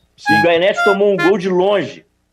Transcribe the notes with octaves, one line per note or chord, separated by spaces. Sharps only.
G#5
F5
F4